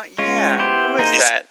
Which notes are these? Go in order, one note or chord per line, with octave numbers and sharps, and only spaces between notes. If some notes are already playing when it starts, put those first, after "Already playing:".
G#3 C#4 F4
B3 E4 G4 C5
A#3 D#4 G#4 C5